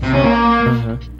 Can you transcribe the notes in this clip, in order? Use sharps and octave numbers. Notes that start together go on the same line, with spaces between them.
C3
C#4
A#3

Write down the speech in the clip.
Assim. Aham.